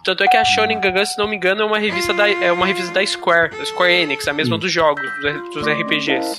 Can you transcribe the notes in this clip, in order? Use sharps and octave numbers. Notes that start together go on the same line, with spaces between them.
F#5
F4
A4
E6 G6 A#6 B6
F4 C6
A3 D5 C6 D6 A#6
C#4
E4 A#4 C5 D#5 F5 A5